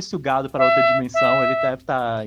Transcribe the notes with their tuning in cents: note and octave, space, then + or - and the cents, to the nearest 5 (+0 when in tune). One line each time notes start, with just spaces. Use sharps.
E5 +25
E5 +0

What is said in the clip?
sugado para outra dimensão, ele deve estar